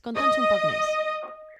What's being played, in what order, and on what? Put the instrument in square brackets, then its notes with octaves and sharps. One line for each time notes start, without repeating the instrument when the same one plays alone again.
[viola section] D#5